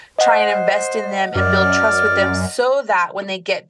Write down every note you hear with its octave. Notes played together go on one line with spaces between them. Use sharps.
C5 D#5 F#5
F#2 D5 F6